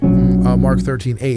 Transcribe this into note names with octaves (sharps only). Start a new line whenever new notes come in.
A#1 F#3 C#4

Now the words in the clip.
mm, uh, Mark 13, 8.